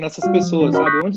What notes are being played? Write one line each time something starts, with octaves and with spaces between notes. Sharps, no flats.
G3 F4 F#4 F5
F3
E3 D4
C#4 F#4 A#4 D#5 F#5 B5
C#6 D#6 F#6 G6 A#6 B6